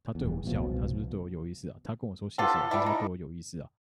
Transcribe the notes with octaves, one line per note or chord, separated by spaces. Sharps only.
D#1 E2
F1 C2 B2 F3
B3 F4 G4 A4
G3 D4 E4
D#4